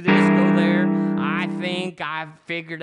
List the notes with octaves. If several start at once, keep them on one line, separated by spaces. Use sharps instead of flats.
E3 G3 D4 E4 G#4 A#4